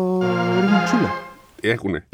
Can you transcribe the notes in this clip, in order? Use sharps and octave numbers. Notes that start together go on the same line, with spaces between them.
A#2 F5
F5
F3 G#3
C5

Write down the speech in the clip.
ρίχνουν ξύλο. Έχουνε.